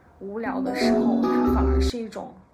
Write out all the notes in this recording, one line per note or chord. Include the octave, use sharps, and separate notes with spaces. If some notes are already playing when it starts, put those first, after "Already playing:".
C4
D#4 B4 F#5
A#3 B3 F#4 G#4 E5
A#3 C#4
B3 D#4 F#4 G#5 D6 D#6
C#2 C4 G4 E6